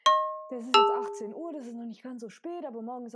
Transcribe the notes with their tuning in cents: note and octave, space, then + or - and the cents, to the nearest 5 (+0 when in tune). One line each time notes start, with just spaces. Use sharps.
D#5 -5 C6 +45
G#4 -30 A5 +0 E6 +0